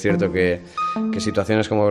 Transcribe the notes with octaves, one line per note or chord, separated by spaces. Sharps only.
F3
D#6
A3